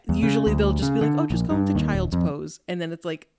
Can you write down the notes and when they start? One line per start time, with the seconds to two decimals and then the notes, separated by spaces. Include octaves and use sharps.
0.09 E2
0.23 C#3
0.47 D2
0.82 C#3
1.01 D3
1.31 A#1
1.50 G2
1.75 D#2
1.93 D#1
2.13 F2